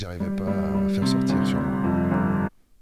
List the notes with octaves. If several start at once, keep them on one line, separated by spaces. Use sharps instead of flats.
G3
G3
G3
C3
G1
G3
F2
G1